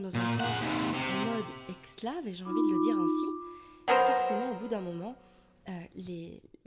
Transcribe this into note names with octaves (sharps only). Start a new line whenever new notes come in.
A#2
G#4 F#5
D#2 C3
C3
D#4 F4 B5 D6
F#3 B3 A#4 C5